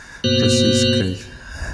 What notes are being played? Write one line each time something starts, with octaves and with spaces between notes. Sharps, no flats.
G2 B2 A#3 B3 F#4 C5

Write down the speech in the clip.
российской